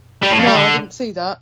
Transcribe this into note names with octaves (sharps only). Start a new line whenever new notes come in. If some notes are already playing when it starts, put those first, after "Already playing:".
G3
A2
F2
G3
D3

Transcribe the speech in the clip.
No, I didn't see that.